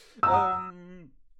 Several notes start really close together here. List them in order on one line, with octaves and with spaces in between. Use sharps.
E6 A#5 F#5 D#6